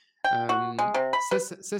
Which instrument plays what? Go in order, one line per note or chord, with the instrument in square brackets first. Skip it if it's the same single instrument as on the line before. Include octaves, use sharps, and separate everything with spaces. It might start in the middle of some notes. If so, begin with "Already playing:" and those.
[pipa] G5
F#4
G#3
C3
B5
B4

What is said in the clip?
Ça, ça,